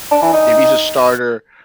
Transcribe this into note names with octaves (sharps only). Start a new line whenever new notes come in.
D4
E3
D#4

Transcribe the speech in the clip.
if he's a starter